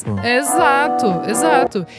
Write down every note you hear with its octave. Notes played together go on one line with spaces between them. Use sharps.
F5 A5 C6
B3 D4 E4
F#5
E3 F#3 G3 F4
F3